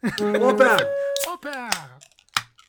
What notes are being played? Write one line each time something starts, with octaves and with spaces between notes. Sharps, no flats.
G#3 G#4
C#5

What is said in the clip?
オープン。オープン。今